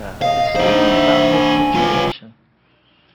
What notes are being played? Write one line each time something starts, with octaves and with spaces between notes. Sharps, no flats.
D#5 F5
D4 D#4 C5
E5
G#5
F4 B4